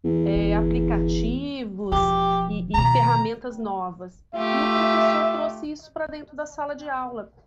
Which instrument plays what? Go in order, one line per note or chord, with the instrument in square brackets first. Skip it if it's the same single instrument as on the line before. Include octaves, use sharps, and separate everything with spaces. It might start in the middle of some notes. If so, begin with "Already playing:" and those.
[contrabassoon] E2
[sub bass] G1
[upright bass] E1 F3 [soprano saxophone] G4
[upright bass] B2 D#3 [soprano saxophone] A#5
[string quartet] A3 F4 G4 [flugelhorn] E5